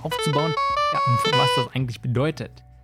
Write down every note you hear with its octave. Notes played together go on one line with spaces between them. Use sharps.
B4
A4
B4
A4
C#5
D5
C#5
A4
B4